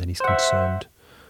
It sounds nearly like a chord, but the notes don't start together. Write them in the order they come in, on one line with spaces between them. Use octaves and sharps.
C5 F#5 E5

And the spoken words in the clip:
that he's concerned